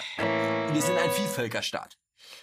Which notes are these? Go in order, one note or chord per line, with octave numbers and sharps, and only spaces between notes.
A2 E3 A#3 C#4 E4
B3 C#5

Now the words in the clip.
Wir sind ein Vielvölkerstaat.